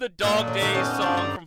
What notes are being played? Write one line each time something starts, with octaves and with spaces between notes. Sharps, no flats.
A#2 A#3 A4 D#5
F#3
A#3 D#4 F#4 G4 A4
B3 C#4 D#5 A5
G2 C5 D5
D5 A#5